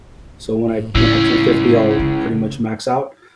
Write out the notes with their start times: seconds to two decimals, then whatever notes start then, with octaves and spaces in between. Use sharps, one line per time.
0.95 C#2 A2 E3 C#4 E4
2.00 C#3